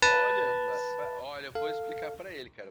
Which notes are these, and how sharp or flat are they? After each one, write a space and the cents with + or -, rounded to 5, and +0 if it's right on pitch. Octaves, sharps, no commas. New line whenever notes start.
B4 +0 A5 +0
A4 +20 F5 +0